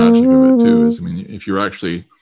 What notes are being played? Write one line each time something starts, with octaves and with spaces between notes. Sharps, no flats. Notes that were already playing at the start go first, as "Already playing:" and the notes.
Already playing: A#3
C4
A#3